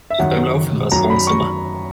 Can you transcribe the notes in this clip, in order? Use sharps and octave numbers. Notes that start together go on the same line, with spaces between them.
E5
F#2 D#3 F#3 F#5
F#2 D#3 F#3 A#5
B5
C#6